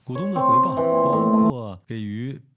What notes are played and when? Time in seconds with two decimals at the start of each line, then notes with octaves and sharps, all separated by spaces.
0.15 C#5
0.36 C4
0.55 C6
0.77 E3
0.92 A#2
1.12 A2
1.33 A3